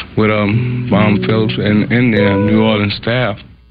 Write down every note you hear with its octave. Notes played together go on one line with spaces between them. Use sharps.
G#3
B2
F#3
C#3
B4
A3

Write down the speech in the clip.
with um, Bum Phillips and, and the New Orleans staff.